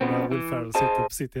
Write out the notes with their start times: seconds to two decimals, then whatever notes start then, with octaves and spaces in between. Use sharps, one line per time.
0.01 C#3 F3 B3 C4
0.31 E3
0.75 G#4 C5 D#5 A5